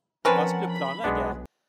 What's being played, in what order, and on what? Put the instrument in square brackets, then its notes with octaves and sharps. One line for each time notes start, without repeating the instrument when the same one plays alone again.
[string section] F3 F#5 [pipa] C4 C#4 B4 [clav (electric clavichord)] A#4 A5
[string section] B5
[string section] B1 [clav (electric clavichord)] G#3 B3 D4